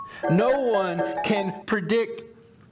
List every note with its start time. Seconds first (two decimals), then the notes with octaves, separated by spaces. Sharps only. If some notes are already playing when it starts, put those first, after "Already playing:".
Already playing: C#6
0.23 E4 G#4 C#5 D5 F#5
0.41 D5
0.49 C#5 E5
0.74 D5 F#5
0.99 E4 G#4 C#5 D5 F#5
1.17 E5 G#5
1.36 F#5 A5